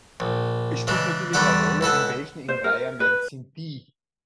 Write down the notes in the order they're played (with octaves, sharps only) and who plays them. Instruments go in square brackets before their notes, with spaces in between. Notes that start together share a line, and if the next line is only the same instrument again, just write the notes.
[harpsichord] A#1
C#3 E3 G#3 D4
E2 D3 G3 A3 D5 F#5
C#2 E4 A4 F#5
[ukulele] C5
A#4
B4